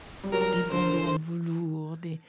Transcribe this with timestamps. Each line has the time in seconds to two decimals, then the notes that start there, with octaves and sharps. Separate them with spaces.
0.24 G3
0.32 F#3 A#4
0.71 D3 C5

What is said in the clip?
des bandeaux en velours.